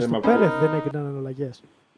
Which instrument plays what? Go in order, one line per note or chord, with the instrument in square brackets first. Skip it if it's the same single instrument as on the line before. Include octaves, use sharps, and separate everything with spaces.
[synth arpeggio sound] B3 C#4 C5 [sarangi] D#4 [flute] A#4 [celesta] B5 F6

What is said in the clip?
Και στο Πέρεθ δεν έγιναν αλλαγές